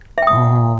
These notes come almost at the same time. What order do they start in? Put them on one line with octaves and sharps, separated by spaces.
E5 G5 D#6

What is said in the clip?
Oh.